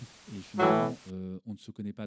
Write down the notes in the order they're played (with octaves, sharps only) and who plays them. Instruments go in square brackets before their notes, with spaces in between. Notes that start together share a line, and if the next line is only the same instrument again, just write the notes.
[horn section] A2 E3 F#3